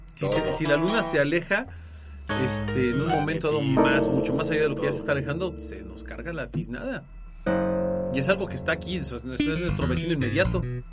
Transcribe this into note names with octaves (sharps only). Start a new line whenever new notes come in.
D#3 G4 A#4
E3 E4
D#5 G5 C#6
G#2 D#4 A4 C#5 D#5 F#6
A#4
D#3
F#5 G5
A3 D#4 E4 A4 A#4 D5
F#1 C5 D#5 F#6
D4
F3
G1
E2
E3
G#2
A#1
B2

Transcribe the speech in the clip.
si, se- Todo. si la luna se aleja este en un momento dado más mucho más allá de lo que ya se está alejando, se nos carga la tiznada. Y es algo que está aquí, es, es nuestro vecino inmediato.